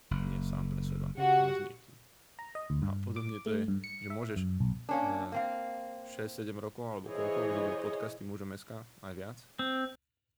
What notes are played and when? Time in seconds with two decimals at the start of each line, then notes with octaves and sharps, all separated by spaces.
0.11 F#1
1.18 C#3 F#4 G4 F#5
2.39 A#5
2.55 D#5
2.70 D2
2.82 G2
3.16 D6
3.46 A3
3.68 G2
3.84 C#7
4.10 E5
4.36 F#2
4.60 B1
4.89 A#3 C#4 D4
5.32 A#3 C4 F5
7.08 E3 G#4 C5 C#5 D#5
9.59 C4